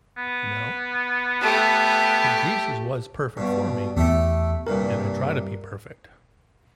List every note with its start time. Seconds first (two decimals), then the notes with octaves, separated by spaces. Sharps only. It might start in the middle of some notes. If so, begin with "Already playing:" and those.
0.17 B3
1.41 A3 G4
3.37 G2 B2
3.97 E2 A3 G4 A4
4.67 C2 G2 A#2 A#4